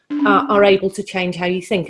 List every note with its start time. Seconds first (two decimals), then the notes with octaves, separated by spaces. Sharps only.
0.10 D4
0.19 C#4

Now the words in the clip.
uh, are able to change how you think.